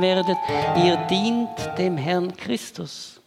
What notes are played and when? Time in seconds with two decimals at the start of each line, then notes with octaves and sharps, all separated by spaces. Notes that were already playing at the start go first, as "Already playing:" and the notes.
Already playing: A5
0.11 A5
0.34 G#5
0.49 D3
0.54 F#5
0.62 D#3
0.74 E3 F5
1.59 D#3